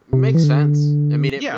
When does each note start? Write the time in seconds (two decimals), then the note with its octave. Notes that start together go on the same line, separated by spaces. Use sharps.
0.13 C3
0.35 E3
0.44 D3